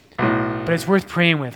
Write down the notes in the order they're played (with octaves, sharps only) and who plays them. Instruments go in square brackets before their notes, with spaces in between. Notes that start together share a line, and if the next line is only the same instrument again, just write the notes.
[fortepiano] B1 A2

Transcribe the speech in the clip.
but it's worth praying with.